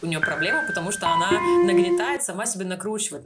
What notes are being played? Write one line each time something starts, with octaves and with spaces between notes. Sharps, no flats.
G6
B5
F4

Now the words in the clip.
У нее проблема, потому что она нагнетает, сама себе накручивает.